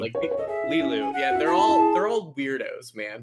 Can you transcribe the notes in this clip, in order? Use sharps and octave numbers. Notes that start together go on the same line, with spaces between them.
C#5
B4
C#5
A4 D#5
G#4 E5
E4
C#4
G#5
F#5
F#4
E4
F#4 A5
E4
E4
G#4